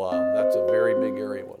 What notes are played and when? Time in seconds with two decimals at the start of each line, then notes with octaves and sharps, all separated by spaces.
0.12 C4 D#5
0.40 C5
0.54 F#4 A4
0.68 C5
0.96 C4